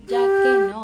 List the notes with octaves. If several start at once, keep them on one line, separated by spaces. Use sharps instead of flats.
G4